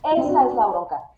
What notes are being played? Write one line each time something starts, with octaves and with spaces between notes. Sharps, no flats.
E4
C4
D4
F#4